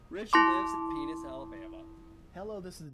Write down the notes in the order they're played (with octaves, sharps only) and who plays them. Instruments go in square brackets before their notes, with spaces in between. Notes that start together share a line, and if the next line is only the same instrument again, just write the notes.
[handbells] E4 A5 C6 D6